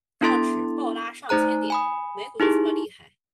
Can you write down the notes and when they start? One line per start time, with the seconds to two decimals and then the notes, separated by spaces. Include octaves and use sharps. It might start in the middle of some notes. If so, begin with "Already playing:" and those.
0.21 B3 D4 E4 A4 C6 A6
1.29 A3 D#4 C5 A#5 F#6
1.70 G#5 B5 D#6
2.40 D#4 E4 G4 G#4